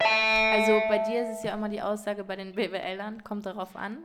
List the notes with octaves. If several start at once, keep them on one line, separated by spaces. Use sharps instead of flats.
E5 A5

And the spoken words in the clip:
Also bei dir ist es ja immer die Aussage bei den BWLern, kommt darauf an.